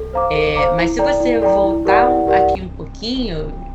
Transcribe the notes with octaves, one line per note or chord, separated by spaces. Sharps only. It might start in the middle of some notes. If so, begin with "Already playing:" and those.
Already playing: A4
C5 F5 A#5 D6
A4
C5 F5 A#5 D6
E4
A4 D5 G5 A#5
E4
A4 D5 G5 A#5
E4
G4 A#4 D5 F#5
E4
G4 A#4 D5 F#5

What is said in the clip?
é, mas se você voltar aqui um pouquinho,